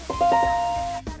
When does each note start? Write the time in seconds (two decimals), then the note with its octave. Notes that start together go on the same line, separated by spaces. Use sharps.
0.10 C6
0.21 F5
0.32 A#5
0.43 A#5